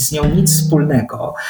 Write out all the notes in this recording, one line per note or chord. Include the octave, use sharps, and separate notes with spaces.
D#3 F#3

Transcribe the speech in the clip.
z nią nic wspólnego.